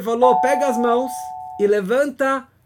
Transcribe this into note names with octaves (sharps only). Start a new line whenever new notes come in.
F#5 A5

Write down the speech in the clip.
falou, pega as mãos e levanta